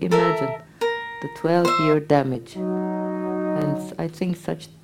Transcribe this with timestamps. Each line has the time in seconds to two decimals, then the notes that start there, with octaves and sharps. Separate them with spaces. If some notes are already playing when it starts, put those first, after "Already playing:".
0.11 A4 A#4 E5
0.81 A#4
1.65 C5 E5
2.55 F#3 D#4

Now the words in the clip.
Imagine the 12-year damage. And I think such